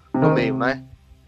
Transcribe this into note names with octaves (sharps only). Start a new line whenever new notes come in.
C3
D#3
C4
C3